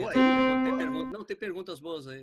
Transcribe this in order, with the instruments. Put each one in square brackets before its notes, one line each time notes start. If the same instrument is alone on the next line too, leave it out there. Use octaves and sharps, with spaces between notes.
[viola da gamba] C4